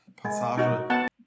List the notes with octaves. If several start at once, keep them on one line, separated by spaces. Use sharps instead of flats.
G#3
D#4 F#4
B3 F#5 A5